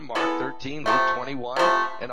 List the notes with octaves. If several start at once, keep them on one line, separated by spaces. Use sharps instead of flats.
G#3 B3 E4 A4
C3 F3 A3
C3 F3 A3